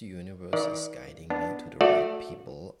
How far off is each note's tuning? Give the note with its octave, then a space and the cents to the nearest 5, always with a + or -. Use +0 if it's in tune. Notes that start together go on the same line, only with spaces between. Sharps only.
D#3 +35 D5 +0
B3 +0 D4 -10
A3 -5 F#4 -30 D5 +5